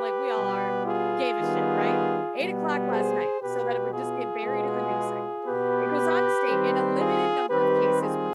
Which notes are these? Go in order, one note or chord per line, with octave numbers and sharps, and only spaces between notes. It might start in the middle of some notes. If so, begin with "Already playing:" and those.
Already playing: G4 B4
B2 G3 B3
F4 G#4
D#3 G3 B3
B2 G3 B3
G#4 C5
B2 B3 G4 B4
F4 G#4
B2 G#3 B3
B2 B3 G4 B4
D#3 G3 C4
F4 G#4
D#3 G3 C4 G4 B4
F4 G#4